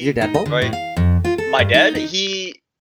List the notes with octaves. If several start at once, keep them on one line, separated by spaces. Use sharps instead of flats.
D#4
D#5
D3
A2
F5
F2
F4
A4
G2
D#4
D#4